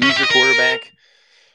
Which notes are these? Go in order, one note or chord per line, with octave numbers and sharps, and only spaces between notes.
C#4
E5
G4
D#5
A#4